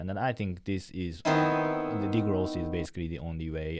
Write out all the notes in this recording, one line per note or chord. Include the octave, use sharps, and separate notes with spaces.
D#3 B3 C4 D#4 E4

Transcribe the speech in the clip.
And I think this is the degrowth is basically the only way.